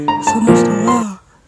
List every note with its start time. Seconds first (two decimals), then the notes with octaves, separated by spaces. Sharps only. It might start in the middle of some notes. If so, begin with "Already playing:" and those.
Already playing: D3
0.08 A#5
0.27 A5
0.47 A#2 F3 A#3
0.88 C6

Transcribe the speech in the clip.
その人は